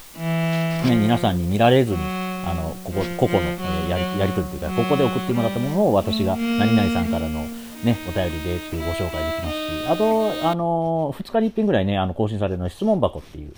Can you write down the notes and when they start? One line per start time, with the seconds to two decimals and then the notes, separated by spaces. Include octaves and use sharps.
0.17 E3
0.86 F3
1.89 F#3
2.92 F3
3.26 F3
3.61 F#3
3.95 F#3
4.65 F#3
5.33 G3
6.03 A3
6.37 A#3
7.06 A#3
7.74 D#4
8.77 E4
9.12 E4
9.47 D#4
10.16 D#4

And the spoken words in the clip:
ね、皆さんに見られずに、あの、ここ、個々の、えー、やり、やりとりというか、ここで送ってもらったものを私が何々さんからの ね、お便りでっていうご紹介できますし、あと、あの、2日に1遍ぐらいね、あの、更新されるの質問箱っていう、